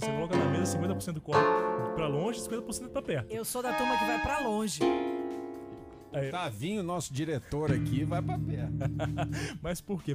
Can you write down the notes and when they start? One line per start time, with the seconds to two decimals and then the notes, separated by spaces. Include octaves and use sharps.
0.02 A3
0.33 G2 C#3 B3 C4 F4
1.33 F3 F#3 A3 D4 F4
3.67 D#4 G#5
4.80 C4 C#4 E4 F4 G#4 A#4
7.67 D2 A2 D#3 D4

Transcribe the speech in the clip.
Você coloca na mesa, 50% corre pra longe, 50% pra perto. Eu sou da turma que vai pra longe. O Tavinho, nosso diretor aqui, vai pra pé. Mas por quê?